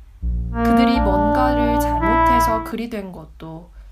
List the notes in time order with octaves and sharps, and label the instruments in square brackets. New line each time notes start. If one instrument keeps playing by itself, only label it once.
[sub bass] A#1
[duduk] A#3
[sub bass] A#1 [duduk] D4
[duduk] E4